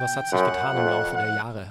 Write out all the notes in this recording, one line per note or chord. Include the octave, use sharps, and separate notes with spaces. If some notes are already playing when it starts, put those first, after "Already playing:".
Already playing: G5
F#2 F#5
F2
F#5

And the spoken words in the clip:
Was hat sich getan im Laufe der Jahre?